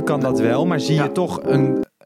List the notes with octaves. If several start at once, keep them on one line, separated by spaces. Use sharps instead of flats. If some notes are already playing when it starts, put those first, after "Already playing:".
Already playing: G3 C4 E4 A4
C3 E3 A3 C#4
G#3 C#4 F4 G#4
E3 G3 C4 D#4